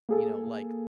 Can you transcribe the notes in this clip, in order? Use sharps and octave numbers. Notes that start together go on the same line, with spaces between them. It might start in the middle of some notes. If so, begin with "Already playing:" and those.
A#3 G#4 A4